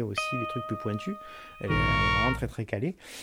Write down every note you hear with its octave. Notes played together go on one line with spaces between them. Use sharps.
D#5
A#1 D#3 A#4 C#6